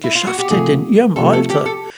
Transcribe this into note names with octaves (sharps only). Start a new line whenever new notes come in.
E4
F4
F#4
G4
C3 F3 A3 G#4
C3 F3 A3 A4
A4
G4
A4